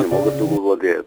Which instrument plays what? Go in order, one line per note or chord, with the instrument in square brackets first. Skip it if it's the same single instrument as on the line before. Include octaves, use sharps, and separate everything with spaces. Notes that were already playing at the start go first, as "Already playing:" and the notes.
[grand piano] C#3 D5
E3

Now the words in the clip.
не могат да го владеят.